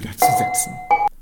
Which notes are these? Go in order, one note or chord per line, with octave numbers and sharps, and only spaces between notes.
F#5
G#5